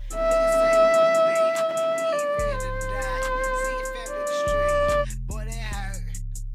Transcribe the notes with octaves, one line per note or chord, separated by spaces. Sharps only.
E5
E5
D5
C5
D5